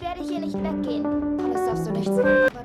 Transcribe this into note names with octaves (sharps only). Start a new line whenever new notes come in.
D4
G3
G3
D4
D4
D4
D4
F#4
F#4
E3
G3
G3
B4
D4 C5